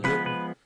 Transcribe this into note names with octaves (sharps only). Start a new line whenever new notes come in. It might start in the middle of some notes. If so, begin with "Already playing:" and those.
F3 G#3 B3 B4
B4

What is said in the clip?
de